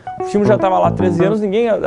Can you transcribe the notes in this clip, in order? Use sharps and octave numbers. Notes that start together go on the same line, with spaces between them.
F#5
F#4
B2
E4
A1
G2
E3